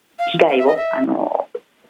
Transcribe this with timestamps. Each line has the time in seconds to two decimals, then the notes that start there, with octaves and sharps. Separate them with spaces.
0.19 F5
0.49 F5
0.58 E5
0.67 D#5
0.77 E5